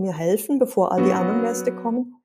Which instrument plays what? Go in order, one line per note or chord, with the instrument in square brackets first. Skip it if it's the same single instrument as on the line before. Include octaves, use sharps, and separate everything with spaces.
[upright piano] F#3 B3 F#4